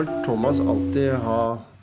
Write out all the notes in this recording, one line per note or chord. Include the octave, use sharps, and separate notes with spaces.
D4 F4 E5 G5
F#2 C#4 B4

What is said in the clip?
vel Thomas alltid ha